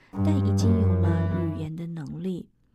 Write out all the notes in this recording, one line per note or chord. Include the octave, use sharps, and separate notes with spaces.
G2
F#2
E3